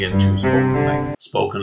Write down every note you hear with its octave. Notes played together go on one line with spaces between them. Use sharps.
G2
C3
D3